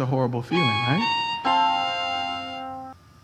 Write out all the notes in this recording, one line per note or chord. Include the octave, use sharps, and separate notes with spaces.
G#5 C#6
A#5
C4 F5 A5 C6